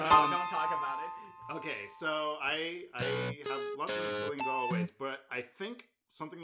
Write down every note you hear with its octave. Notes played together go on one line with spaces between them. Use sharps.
A5 C6 D#6
B1 B4
G#4
G#4 C5
A5
F3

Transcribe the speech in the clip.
no! Um, don't talk about it. Okay, so I I have lots of mixed feelings all ways, but I think something